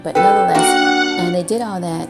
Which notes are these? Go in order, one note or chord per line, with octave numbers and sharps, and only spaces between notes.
A4 B4 G5
A#3 D4 F#4 F#5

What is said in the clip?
But nonetheless, and they did all that.